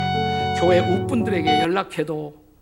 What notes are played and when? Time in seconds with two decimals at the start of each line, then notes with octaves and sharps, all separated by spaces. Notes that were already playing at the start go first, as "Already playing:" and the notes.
Already playing: F#2 C#3 F#5
0.14 A3
0.40 F#2
0.66 A2
0.94 F#3
1.20 F#3
1.47 A3 F#5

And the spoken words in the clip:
교회 우분들에게 연락해도